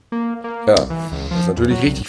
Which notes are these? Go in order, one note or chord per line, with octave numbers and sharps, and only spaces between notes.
A#3
A#3
C2
E3
C#2
F3
E2
F#3
C2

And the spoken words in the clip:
Ja, das ist natürlich richtig.